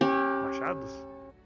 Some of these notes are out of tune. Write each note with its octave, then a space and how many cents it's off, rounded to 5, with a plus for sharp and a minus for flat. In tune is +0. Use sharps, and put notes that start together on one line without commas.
C#4 -30 G4 +0 A#4 +40